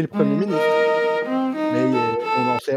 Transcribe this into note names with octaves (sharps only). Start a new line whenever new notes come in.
G#3
A#4 D#5
C4
D#4
A4
A4